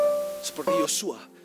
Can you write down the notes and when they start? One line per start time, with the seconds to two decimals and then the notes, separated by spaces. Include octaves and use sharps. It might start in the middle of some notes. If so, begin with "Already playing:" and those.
Already playing: D5
0.67 C#5